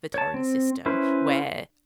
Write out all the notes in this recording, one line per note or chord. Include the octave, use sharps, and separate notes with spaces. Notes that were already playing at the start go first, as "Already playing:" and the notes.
C#5 A5
C4
C#4 E4 B4 C5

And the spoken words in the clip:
the Torrens system, where